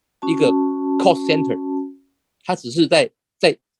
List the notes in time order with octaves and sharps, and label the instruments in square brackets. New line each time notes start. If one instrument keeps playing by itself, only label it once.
[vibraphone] C#4 F#4 A5